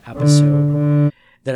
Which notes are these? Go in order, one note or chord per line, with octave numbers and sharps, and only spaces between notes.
D3
D3